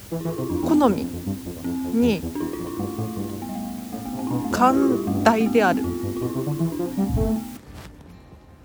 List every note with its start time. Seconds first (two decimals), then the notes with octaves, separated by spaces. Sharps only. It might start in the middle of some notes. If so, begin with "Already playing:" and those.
0.11 E3
0.21 E4
0.25 E3 F4
0.38 C3 E4
0.50 F2 D4
0.62 E2 B3
0.69 F2
0.75 C4
0.88 F2
1.00 F2
1.13 F2
1.26 G2
1.45 F2
1.56 E2
1.64 F2 C4
1.84 F2
2.02 E2
2.22 E2
2.35 D4
2.40 E2 E4
2.53 F4
2.60 F2
2.67 E4
2.79 G2 A3
2.98 A2 A3
3.16 G2 E4
3.42 B3
3.49 G3
3.55 A3
3.92 A2 A3
4.05 B3
4.13 C3
4.19 C4
4.27 E4
4.31 B2 D4
4.44 A3
4.50 F2
4.56 G3
4.69 G2 E4
4.76 G4
4.82 F4
4.88 A2
4.94 G3
5.07 G2 A3
5.40 A3
5.46 B3
5.59 B3
5.71 C4
5.84 F2 F4
6.03 G2
6.16 F4
6.21 B2 E4
6.35 C3
6.46 D3
6.59 E3 E4
6.72 D4
6.79 F3
6.86 C4
6.97 G3 A3
7.16 A3 B3
7.36 B3